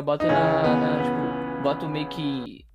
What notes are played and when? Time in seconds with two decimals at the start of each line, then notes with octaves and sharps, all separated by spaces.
0.20 D#4
0.29 C#2 C#3 E3 C#4
0.64 B3
0.99 B3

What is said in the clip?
boto na, na, Tipo, boto meio que.